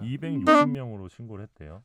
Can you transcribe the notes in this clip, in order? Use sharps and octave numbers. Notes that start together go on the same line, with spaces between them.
C#4
C4
B3 D#4
D4